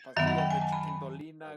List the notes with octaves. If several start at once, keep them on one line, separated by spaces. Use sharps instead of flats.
F#2 D#3 F#3 B3 E5
F#5
G5
G#5
A5
B5